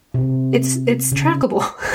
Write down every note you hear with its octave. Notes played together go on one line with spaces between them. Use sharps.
C3
C#3